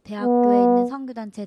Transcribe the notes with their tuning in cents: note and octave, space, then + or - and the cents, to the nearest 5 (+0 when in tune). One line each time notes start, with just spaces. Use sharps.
B3 -25